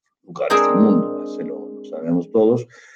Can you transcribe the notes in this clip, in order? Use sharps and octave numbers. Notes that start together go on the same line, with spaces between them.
G#3 C4 D4 G#4 A#4 C5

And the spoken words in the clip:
lugares del mundo, eso lo, lo sabemos todos.